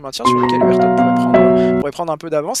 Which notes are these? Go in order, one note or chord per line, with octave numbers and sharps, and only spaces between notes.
B2 C6
A#5
F#3 E5
F5
B2 F5
F#3 E5